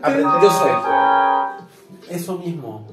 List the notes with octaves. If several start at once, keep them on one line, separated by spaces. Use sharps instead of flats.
C#5 G5 A#5 D#6
C#4 G#4 A#4 B4 G5 G#5